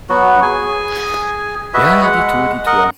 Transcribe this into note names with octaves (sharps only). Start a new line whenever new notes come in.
F#3 B3 F#4
G#4 G#5
F#4 B4 D#5 E5
G#3 F#5
A#4 D#5 F#5